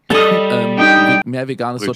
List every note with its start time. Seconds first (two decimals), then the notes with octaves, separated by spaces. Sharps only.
0.10 G3 A4 D#5
0.77 D4 D#4 G4 G5